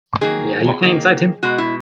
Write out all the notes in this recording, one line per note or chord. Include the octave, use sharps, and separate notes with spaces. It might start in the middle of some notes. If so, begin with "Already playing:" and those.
D#3 F#3 A#3 G#4
D#3 A#3
B2 G#3 F#4
E4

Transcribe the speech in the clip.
Yeah, you can incite him.